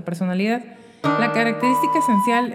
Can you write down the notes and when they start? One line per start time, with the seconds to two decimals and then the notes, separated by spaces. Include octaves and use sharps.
1.04 D#3 D4
1.62 B5